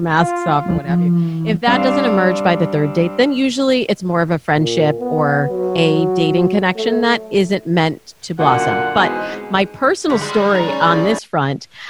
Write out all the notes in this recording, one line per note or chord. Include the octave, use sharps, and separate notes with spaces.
F4
G3 C4 D4 F5
A#2
B3
F#3
A3
F#2 A#2 D3 F#5
E2 B2 G#3 C4 D#4 G#4
G2 D3 G3
G#3 D5 B5
G#2 A#5
C#4
G#2 F3 G3 A3 A#3 E4 G#4